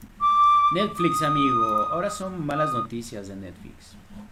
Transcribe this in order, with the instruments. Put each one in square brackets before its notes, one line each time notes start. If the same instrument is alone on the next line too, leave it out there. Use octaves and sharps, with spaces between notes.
[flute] D6
D#6
D#6